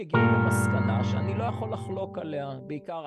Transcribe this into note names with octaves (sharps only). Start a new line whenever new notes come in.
G2 A#2 G3 A3 A#4